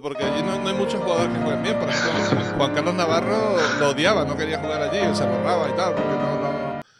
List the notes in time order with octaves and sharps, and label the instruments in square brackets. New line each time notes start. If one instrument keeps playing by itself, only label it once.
[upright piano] D#5
D#2 D3 G3 D5
C5
A#4
D5
C2 A#2 F3 F5
D#5
D5
G#2 F3 G#3 D5
D4
D#4
G4
C2 A#2 G#3 F4
C5
D5
F2 D3 G#3
F5
D#5
D#5
D5
G#2 F3 G#3 F5
D5
C5
A#4
C5
D5
D#2 D3 G3 D#5
D5
D#5
F5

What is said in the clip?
Porque allí no, no, hay muchos jugadores que jueguen bien. Por ejemplo, Juan Carlos Navarro lo odiaba, no quería jugar allí, él se borraba y tal, porque no, no,